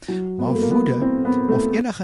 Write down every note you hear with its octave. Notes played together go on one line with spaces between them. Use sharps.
F#3
B3
A#3
A3
A#3
B3
C4
B3
A3